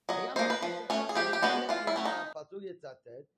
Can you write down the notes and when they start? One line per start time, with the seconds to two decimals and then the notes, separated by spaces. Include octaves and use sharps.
0.09 F#3 D#5
0.36 A#3 D#4 C5
0.50 B4
0.62 F3
0.90 A3 C#4
1.09 G#4
1.15 F3 G4
1.33 G4
1.42 G#3 B3 D4 F#4
1.69 E3 F4
1.87 E4
1.96 A3 C#4
2.05 D#4